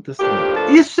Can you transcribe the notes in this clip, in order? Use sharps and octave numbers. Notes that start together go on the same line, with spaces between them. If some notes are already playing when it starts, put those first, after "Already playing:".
A2 F3 A#3 D4 G4
A4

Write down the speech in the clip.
Testamento. Isso